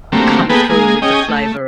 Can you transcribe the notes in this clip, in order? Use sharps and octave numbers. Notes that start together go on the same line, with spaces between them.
D3 F#3 G3 A3 A#3 C4
A#3 B3 G#4 A4 B4 G5
G#3 A#3 G#4
C#4 G#4 D#5 G5
A3